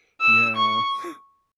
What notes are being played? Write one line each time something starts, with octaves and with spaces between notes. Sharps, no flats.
E6
C#6